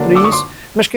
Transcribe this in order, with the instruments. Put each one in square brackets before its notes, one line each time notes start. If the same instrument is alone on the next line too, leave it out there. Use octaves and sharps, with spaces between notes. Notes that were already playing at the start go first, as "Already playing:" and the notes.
Already playing: [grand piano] D3 F#3 A#3 D4
D6 E6
C#6 D#6
C6 D6